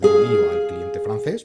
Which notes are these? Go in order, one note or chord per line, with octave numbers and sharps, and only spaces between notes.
G#4 F5